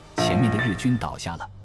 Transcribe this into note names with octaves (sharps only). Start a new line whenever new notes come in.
A#1
A6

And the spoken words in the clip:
前面的日军倒下了，